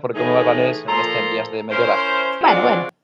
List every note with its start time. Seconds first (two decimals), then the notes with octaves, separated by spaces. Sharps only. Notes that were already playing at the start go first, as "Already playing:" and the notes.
0.14 A2 E3 D#4 G#4
0.87 A#2 F3 A4 A#5 C6
1.70 C#4 E4 A#4 C5
2.43 G#3 C4 D4 F4 F#4 A4